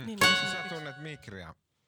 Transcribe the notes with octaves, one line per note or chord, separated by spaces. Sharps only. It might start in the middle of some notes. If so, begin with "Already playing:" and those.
C#5 F#5